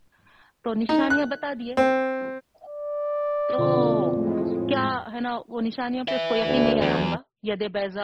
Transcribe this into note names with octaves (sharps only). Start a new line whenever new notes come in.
D#4
F#6
C4
D5
F2 B2 D3
A2 G#3
B4 E5
D2
E2